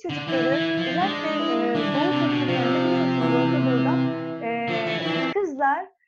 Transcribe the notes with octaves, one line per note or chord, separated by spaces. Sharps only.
D3
E3 E4
E3
F3
G#3 D4
E4
E3 D4
D3
C3
B2
C3 F3
E3
F3
E3
D3 F3
E3
E4
E3 D4
C4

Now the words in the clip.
çocukları özellikle e, doğu toplumlarında biliyorsunuz Orta Doğu'da e, kızlar,